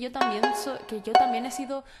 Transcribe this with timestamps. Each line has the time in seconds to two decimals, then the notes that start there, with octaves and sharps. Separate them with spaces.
0.21 F#4
0.43 G#4
1.15 F#5